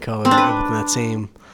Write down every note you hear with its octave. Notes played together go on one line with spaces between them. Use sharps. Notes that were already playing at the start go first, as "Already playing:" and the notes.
C4
D4
B4